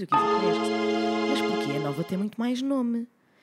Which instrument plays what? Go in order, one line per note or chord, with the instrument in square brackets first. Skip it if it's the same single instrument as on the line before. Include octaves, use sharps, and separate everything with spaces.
[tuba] A2 [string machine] G#4 F5 C6 [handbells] A5 D#6